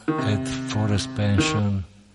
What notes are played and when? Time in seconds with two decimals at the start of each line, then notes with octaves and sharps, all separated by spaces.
0.08 D#3
0.18 C3
1.38 D#3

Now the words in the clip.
had four expansion,